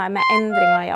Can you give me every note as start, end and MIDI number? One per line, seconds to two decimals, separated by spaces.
0.17 0.38 84
0.51 0.75 77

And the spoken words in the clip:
her med endringer i